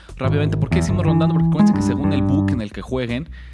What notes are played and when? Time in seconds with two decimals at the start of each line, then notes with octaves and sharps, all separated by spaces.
0.24 G#1
0.72 E2
0.89 G1
1.07 E3
1.60 G#3
1.74 G2
2.04 G2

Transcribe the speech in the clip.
Rápidamente, ¿por qué decimos rondando? Porque acuérdense que según el book en el que jueguen,